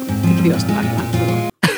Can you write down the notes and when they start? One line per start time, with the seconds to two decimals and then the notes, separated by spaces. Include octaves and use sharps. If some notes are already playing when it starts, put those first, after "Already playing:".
Already playing: C4
0.08 G#2
0.23 F3
0.38 G#2
0.53 A#2
0.69 G#3
0.83 A#2
0.98 A#2
1.13 A#2 F4
1.28 G#3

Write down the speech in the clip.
det kan vi også snakke lang tid om.